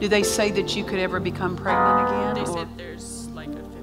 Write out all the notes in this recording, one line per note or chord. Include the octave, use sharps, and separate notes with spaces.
G#3 A#3 B3